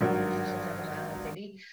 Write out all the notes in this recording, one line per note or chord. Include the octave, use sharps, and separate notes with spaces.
G#1 G2 F#3 A#4